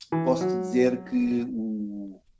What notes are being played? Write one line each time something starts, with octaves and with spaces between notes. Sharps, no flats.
E3
F#3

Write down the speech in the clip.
posso-te dizer que o,